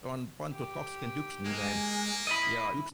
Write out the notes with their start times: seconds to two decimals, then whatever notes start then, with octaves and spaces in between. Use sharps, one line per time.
0.52 G4
1.46 G#3 A#3
2.27 E4 D#5 B5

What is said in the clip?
on pandud kakskümmend üks nime. Ja üks